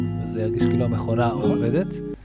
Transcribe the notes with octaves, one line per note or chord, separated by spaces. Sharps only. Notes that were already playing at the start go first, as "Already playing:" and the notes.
Already playing: G#1 G#2 E3 B3 F4
G#1 G#2 E3 B3 F4
D3 F3 G#3 D4 G#4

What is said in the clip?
וזה ירגיש כאילו המכונה נכון. עובדת.